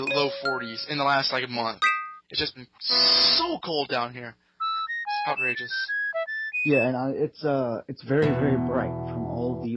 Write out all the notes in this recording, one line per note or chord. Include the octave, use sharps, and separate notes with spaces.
C#5 D#7
F6
D#6 G6 B6 C7 D7 E7
B3 F4 E5
E6
A#6
G#5
E7
A6
G6
G#6
E5
A6
D#7
E7
E2 B2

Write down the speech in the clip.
low 40s in the last like month. It's just been so cold down here. It's outrageous. Yeah, and I, it's uh, it's very very bright from all the